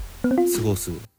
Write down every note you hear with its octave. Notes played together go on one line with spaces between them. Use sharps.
B3
C4
F4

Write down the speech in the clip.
過ごす